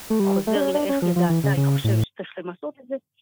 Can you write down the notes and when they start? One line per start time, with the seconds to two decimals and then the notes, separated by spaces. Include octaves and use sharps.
0.10 A3
0.20 G3
0.47 A3
0.55 D4
0.61 C#4
0.74 D4
0.89 C#4
1.02 F3
1.16 F3
1.30 E3
1.44 C#3
1.57 C#3
1.84 A2